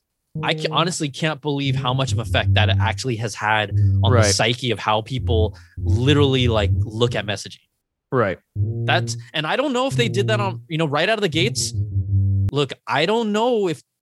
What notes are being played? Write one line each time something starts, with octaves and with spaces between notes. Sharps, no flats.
D#3
C3
C#3
C3
G#2
F2
G2
G#2
G2
F2
F2
G2
G#2
G#2
A#2
F2
F2
G2
G#2
A#2
G#2
A#2
C3
A#2
A#2
C3
A#2
G#2
G2
G2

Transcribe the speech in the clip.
I ca- honestly can't believe how much of effect that it actually has had on the psyche of how people literally like look at messaging. Right. That's and I don't know if they did that on you know right out of the gates. Look, I don't know if